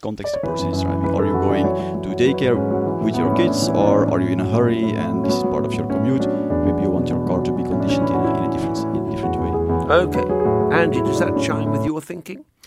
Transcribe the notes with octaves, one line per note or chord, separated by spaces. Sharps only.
D5
C#5
E3 B4
F#2
F#2
E3
E3 B4
E3 A4
F#2 F#4
E3 D5
F#3 C#5
F#3
F#3
F#3
F#3 B4
C#5
G#2 B4
G#2 C#4
F#3
E3
A2
A2 B3
C#4
A2 D4
A2 E4
E3
E4
E3 D4
C#4
A2
A2 C#4
A2
F#3
A2
A2
A2
A2
F#3
C#4
F#3 B3
F#3
A2
F#3
A2 C#4
A2
F#3 D4
F#3
E2 D4
E2
F#3
B2
B2
F#3
B2
F#3
A2 C#4
D4
E3 C#4
E3 E4
A2 F#4
E4
E3
E3
E3
A2
F#3 E4
F#3
E2 F#4
E2
F#4
E2 G#4
E2
E2
D3
F#3 B4
F#3 G#4
G#4
A2 F#4
A2 G#4
F#3 F#4
A2
E4
F#3
D4
F#3
A2 C#4
A2
A2 C#4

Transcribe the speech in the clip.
context the person is driving. Are you going to daycare with your kids, or are you in a hurry and this is part of your commute? Maybe you want your car to be conditioned in a in a different in different way. Okay, Andy, does that chime with your thinking?